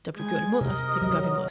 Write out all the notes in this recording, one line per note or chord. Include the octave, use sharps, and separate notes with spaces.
G#3 G#5
C3 A#4 D#5
F#3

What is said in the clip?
der blev gjort imod os, det gør vi mod os